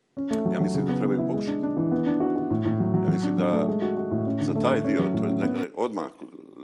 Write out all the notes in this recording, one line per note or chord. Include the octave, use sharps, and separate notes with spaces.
C#4
A3
F#3
F#3
C#3
B3
B3
E4
G#3
D4
D4
E3
B3
D4
F#4
F#4
A2
A2
F#3
F#3
F#3
D4
F#3
A3
G#3
F#4
F#4
A2
C#4
D3
A3
A3
C#4
F#3
A2
C#4
B3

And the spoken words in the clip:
Ja mislim da trebaju pokušati. Ja mislim da za taj dio, to je nek, nek, odmah